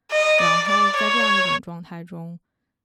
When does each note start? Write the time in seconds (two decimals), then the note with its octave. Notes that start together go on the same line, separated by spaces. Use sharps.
0.12 D#5
0.41 D5
0.68 D5
0.97 C#5